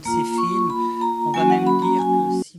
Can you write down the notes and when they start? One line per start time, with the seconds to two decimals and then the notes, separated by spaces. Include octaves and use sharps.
0.05 A#3 F4 A#5
0.38 C#6
0.70 B5
1.01 A#5
1.34 F#3 A#3 C#4 F#4 G#5
1.50 F#5
1.67 B5
1.82 A#5
1.99 G#5